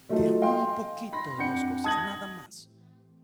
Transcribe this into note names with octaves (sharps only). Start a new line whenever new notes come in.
F#3 A3 D#4 F4 A4
D#5 F5 G5 G#5 C6
B5 C6 A#6
F2 D4 F#5 G6 C#7
A5 D#6 G#6 A#6 F#7